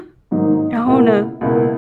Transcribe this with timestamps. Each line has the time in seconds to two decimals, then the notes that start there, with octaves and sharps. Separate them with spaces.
0.31 G#2 D#3 F#3 A#3 D#4
0.86 C#2 B2 A#3 E4
1.41 C#2 B2 A#3 E4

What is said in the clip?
然后呢？